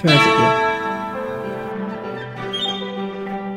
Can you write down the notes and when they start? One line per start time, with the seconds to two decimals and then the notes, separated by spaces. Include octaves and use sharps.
0.07 A3 E4